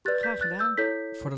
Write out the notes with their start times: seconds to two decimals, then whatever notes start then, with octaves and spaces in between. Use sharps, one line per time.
0.05 G4 B4 D5 F#6 A6
0.23 G6 B6
0.41 F#6 A6
0.59 E6 G6
0.77 E4 A4 C#5 G6 B6